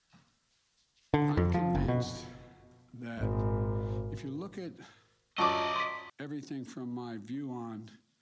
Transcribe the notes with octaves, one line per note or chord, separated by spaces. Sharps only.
D3
F2
F3
F#1
B2
G#1 A#2
F#2 F4 D5 D#5 A5 C#6 D6
C6 B6